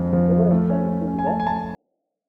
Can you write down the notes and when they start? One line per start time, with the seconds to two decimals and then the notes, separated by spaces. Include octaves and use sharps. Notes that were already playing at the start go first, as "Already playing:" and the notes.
Already playing: F2 D3 F3 G#3
0.13 F3
0.31 F3
0.51 A3
0.69 C#4
0.89 C#4
1.07 C#4
1.19 G#5
1.27 A3 A5
1.40 G#5
1.46 A3 A5